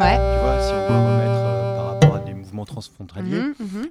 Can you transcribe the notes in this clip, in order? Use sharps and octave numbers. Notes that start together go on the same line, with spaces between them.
A#1 G3 G5
A#2
D#3